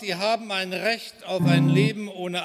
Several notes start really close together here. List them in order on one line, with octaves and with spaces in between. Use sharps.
F3 D3 C4